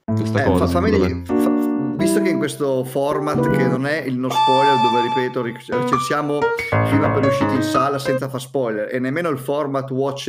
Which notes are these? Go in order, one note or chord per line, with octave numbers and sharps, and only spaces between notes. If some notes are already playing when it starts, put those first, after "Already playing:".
A2
F2
A#3 D4 F#4
G3 E4
G4
C#3 A#3 D#4 E4 B4
D3 F#3 G#4
A5 D6
B3
D6
A#4
C#7
A1
G#2
A1
C#5
G#2
D#4
D#6
C5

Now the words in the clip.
questa eh, cosa. Fa, fammi, fa, visto che in questo format che non è il no spoiler, dove ripeto, recensiamo film appena usciti in sala senza far spoiler, e nemmeno il format watch